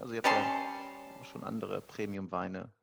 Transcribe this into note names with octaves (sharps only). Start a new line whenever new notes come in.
G3 C#4 A5 C6